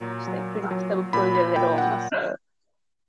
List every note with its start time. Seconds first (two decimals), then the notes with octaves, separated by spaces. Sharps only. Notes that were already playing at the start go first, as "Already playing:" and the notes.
Already playing: A#2 F#3 A#5
0.27 F#3
0.71 F#3
1.13 A#2 B5
1.35 B5
1.56 A#2 G5
1.78 F#5